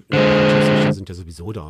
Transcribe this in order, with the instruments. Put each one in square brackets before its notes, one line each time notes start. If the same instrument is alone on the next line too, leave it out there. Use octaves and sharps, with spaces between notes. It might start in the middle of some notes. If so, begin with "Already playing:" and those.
[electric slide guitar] D3 G#3 [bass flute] C5